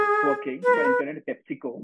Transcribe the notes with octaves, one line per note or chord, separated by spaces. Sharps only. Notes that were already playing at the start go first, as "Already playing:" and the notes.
Already playing: G#4
B4
A#4
B4